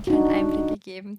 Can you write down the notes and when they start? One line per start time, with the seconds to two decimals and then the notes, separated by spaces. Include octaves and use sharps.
0.07 F#4
0.10 D#4
0.13 D4